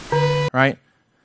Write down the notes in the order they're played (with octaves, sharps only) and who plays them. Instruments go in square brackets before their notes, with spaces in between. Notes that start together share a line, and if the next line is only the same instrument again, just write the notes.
[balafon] D3 [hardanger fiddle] B4